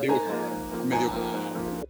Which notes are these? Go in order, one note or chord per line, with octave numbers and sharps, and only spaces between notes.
G#2 G#5 A#5
F3 A#3
G#2
F3 A#3
G#2 G#5 A#5
F3 A#3
G#2
F3 A#3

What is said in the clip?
Digo, Por favor. medio-